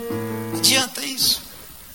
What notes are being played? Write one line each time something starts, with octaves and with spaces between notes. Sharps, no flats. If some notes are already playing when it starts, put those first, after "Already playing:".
Already playing: A#3
A2
A3
E3